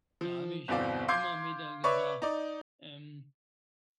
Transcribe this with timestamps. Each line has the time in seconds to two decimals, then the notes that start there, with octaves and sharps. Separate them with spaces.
0.21 F3
0.68 G1 E2 B2 C4 D5 F5
1.08 F5 C6 D6 G6 G#6 C7
1.84 B4 C#5 D5 E5 C#6 D6
2.22 D#4 D5